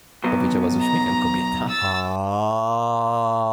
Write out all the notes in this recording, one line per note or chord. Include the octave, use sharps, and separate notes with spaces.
B1 F#3 B3
A#5
E6 A6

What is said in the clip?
powiedziała z uśmiechem kobieta. A,